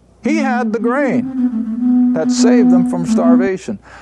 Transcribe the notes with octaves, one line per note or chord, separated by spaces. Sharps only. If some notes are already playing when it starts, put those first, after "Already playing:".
A3
B3
D4
B3
C4
B3
A3
A3
B3
B3
B3
A3
B3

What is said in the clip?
He had the grain that saved them from starvation.